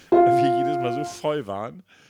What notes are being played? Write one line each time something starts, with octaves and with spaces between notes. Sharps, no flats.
F4